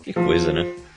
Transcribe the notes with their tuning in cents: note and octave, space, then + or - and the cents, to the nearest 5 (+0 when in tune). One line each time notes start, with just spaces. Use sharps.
F3 +10